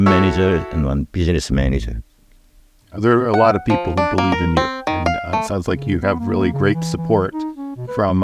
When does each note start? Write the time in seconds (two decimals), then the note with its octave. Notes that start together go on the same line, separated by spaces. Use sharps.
0.06 E4 F#4 A4 C#5 E5
1.51 A1
3.34 F#5
3.70 F3
3.97 D4
4.18 A#3
4.32 A#4
4.57 C4
4.87 D#3
5.06 F5
5.33 A3
5.70 C#3
6.01 B3
6.20 A#3
6.53 C#3
6.74 E3
6.98 E3
7.33 D#4
7.55 C#4
7.76 B2
7.88 B4